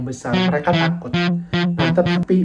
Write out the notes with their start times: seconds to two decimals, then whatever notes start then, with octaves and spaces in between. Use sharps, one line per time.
0.33 F#3
0.73 E3
1.14 F3
1.54 F3
1.79 E3
2.06 F3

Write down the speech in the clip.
besar. Mereka takut. Nah, tetapi